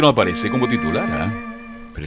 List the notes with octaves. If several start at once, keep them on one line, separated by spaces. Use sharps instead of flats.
A#3 D5